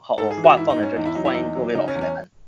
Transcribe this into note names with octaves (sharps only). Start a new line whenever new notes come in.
G#2 A4
G#4
E3
F#4
G#2 E4
D#4
G#2
C#4
E2 D#4
E4
F#3 D#4
E4
E2 D#4
F#3
C#3 D#4
C#4
E2
C#4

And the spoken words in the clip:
好，我话放在这里，欢迎各位老师来喷。